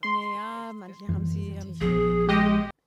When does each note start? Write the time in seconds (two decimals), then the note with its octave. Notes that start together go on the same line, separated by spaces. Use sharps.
0.03 C6
1.09 F#2 E3
1.81 A#1 F3 B3 G#4
2.29 G#3 G4 D#5